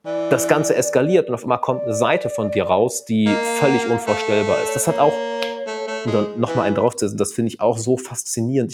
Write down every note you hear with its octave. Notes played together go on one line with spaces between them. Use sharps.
E3 D5
D#5
D5
A#3 D#5
F5
F#5
F5
A3 F5
E5
D5
C#5
A#3 C#5
A3
A3
G#3
E3 B4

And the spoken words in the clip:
das Ganze eskaliert und auf einmal kommt eine Seite von dir raus, die völlig unvorstellbar ist. Das hat auch, um dann nochmal einen draufzusetzen, das finde ich auch so faszinierend.